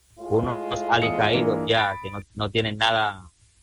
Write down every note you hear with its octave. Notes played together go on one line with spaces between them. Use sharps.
A2 G#3 F4
E2 D#6 C#7
E3 A#3 D4
B5 A6 D7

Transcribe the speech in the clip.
unos alicaídos ya que no, no tienen nada